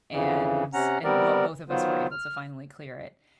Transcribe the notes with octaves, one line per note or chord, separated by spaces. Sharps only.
F2 C#3 E3
C3 C#4 F#5 A#5
G3 B3 C4 A#4 D5
D#3 F#3 B3 F4 C5
F6